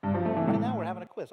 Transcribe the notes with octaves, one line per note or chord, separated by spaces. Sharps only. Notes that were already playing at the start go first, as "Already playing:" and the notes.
G2
F3
A3
E3
A2